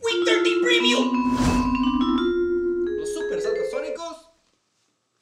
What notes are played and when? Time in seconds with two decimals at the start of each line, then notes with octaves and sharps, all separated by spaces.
0.11 F4
0.22 E4
0.33 F4
0.80 B3
0.92 C4
1.02 C4
1.14 B3
1.48 B3
1.57 C4
1.65 B3
1.75 C4
1.83 D4
2.01 E4
2.18 F4
2.87 G#4
3.21 G#4
3.33 G#4
3.39 B4
3.44 A4
3.56 C5
3.73 D5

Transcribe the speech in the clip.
Week 30 Preview. Los Super Satasónicos